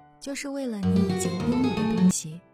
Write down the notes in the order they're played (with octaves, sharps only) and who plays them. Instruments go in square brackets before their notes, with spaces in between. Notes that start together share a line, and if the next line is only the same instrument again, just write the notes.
[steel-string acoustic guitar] F#2
G4
F#4
C5
D#2
A4
G#4
A3
F#3